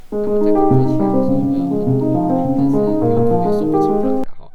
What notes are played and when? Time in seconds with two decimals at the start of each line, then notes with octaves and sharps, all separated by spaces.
0.12 G#3
0.27 G#3
0.41 D#4
0.55 G4
0.71 C3
0.85 D#4
0.99 G3
1.14 C4
1.28 C#3
1.43 C#3
1.57 F3
1.71 G#3
1.87 C3
2.01 D#4
2.14 F3
2.30 C4
2.44 C#3
2.58 C#3
2.73 G#3
2.87 D#4
3.02 A#2
3.17 A#2
3.31 F3
3.45 G#3
3.60 D#3
3.73 G4
3.89 G#3
4.03 C4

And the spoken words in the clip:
他们在工作起来的时候会有很多，真是有苦也说不出来了哈。